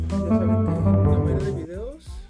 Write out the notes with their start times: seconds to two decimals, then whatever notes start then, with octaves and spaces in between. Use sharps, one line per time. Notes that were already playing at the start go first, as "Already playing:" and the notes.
Already playing: E2
0.12 G3
0.29 G2 A3
0.48 A3
0.67 G2 E3
0.86 G3
0.93 G2
1.04 E2 D3
1.29 C3